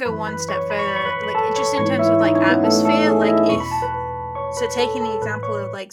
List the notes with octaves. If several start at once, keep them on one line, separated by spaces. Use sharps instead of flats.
F#2 E3 B4 B5
B4 B5
C#5 C#6
B5
C#6
B5
C#6
B4 B5
B5
A4 A5
C#5 C#6
G#2 E3 C#5 C#6
E4 E5
D#4 D#5
C#4 C#5
B3 B4
A3 A4
A3 A4
G#4
D#5
E4 E5
E2 B2 C#6
B5
A5
B4 B5
C#5 C#6
B4 B5
A4 A5
A4 A5
A2 E3 B4 B5
C#5 C#6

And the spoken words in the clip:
go one step further, like just in terms of like atmosphere. Like if so, taking the example of like